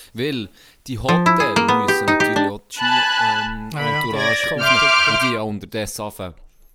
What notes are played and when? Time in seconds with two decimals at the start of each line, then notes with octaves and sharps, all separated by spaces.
1.09 F3
1.26 E4
1.40 G#4
1.56 A#3
1.68 B3
1.88 G4
2.08 D#4
2.20 G4
2.36 D4
2.77 G#5 A5 B5 F#6
3.78 B5
4.16 D5 G#6 A#6
4.60 E5 C6 D6 F6 G6